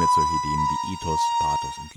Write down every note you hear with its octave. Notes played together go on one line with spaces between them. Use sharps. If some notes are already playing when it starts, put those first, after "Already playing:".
Already playing: B5
A#5